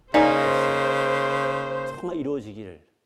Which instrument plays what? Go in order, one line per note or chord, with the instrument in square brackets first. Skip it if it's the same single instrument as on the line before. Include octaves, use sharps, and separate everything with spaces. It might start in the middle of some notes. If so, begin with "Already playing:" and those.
[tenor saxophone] C#3 [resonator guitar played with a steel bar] A#3 D#4 [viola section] C5 [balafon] D5 G#5